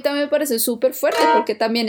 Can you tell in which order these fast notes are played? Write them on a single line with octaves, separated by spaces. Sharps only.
E5 A#4 D#4 E4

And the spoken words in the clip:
también me parece súper fuerte porque también